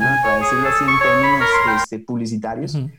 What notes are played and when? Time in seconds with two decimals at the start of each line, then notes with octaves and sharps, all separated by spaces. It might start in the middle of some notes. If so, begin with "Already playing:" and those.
0.01 G#5
0.24 C#5
0.41 G#4
0.65 A4
0.88 C#6
1.01 C#5
1.24 B5
1.41 A#4
1.54 C6
1.68 G5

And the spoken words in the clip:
para decirlo así en términos este, publicitarios,